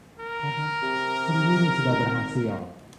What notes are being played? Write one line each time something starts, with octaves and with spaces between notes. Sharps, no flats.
A#4
C3
G#1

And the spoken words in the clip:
karena sendiri sudah berhasil